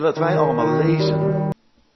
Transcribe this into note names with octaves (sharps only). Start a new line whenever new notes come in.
D#3
D#3
D#3
D#3
G3
G3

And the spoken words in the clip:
wat wij allemaal lezen,